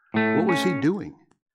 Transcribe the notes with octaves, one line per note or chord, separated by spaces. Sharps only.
A2 A3
C#4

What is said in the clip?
What was he doing?